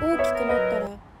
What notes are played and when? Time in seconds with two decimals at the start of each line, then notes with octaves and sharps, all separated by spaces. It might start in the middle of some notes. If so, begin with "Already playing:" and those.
Already playing: E4
0.11 B3
0.19 C#5 E5
0.34 A#4
0.49 B4 D#5
0.57 F#3